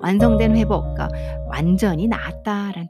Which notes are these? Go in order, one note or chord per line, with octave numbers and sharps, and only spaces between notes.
B1 D3 C#5 D#5